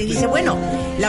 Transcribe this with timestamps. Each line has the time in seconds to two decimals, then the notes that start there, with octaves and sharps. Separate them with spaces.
0.16 C4 F5
0.43 F3
0.55 F5
0.69 C4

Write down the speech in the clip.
Y dice, bueno, la